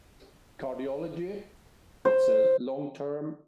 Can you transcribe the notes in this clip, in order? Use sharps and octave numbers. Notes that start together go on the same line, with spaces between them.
C5